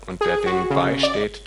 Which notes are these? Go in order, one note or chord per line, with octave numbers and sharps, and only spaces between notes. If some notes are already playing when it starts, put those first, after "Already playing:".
G#4
F#4
C#3
D5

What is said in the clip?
und der denen beisteht,